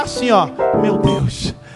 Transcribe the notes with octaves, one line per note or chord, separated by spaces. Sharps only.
C4 B4
G4 A#4 C5 D#5 E5 F#5
D3 G3 A3 E4 G#4
G3 A#5 C#6 G7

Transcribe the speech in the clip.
assim, ó. Meu Deus,